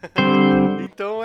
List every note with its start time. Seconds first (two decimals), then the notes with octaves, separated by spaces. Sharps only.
0.18 D3 G3 C4 C5